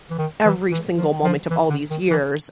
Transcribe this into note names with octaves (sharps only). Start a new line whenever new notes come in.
E3
D#3
E3
E3
F3
F3
E3
D3
D#3
E3